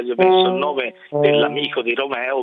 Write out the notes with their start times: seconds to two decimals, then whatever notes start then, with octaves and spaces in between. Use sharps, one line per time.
0.19 F#3
1.13 D3